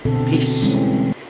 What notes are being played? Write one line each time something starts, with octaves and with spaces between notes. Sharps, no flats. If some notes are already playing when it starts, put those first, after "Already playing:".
B2 D3 C4 A4
E3 G3 G#3 C4 C#4